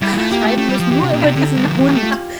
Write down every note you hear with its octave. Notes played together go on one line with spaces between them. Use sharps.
G3 E4
A#3
A3 F4
A#3 G4
A3
A3
G3
F3
E3 G4
C3
A#2
C3
D3 A4
G3
F3
E3 G4
A#3
A3
F4